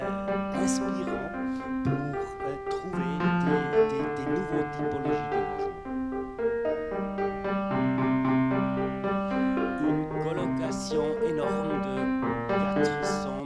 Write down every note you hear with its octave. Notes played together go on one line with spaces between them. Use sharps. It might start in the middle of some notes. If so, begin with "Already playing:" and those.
G3
G3
C4
G3
F4
C4
C4
F4
G4
G4
G4
F3
F3
D3
A3
D3
D3
D3
D3
D3
G4
G4
C4
G4
A#3
D#4
G3
G4
G3
C3
C3
C3
G3
G4
G3
C4
F4
D#3
D#3
C3
G3
A#3
A#3
G3
G3
C4
A#2
G3
D3
G3